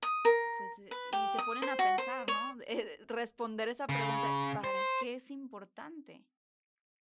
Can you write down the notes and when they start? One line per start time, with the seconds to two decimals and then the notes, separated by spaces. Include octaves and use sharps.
0.03 D#6
0.25 A#4
0.91 B4
1.13 G4
1.38 D#6
1.62 C5
1.79 F#4
1.98 C5
2.28 C#5
3.89 C#3
4.64 C5